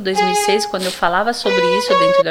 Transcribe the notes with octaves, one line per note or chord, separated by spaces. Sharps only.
G#4
B4
C#5